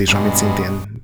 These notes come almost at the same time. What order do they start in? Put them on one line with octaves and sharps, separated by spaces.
G2 G#3 B2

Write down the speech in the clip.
is, amit szintén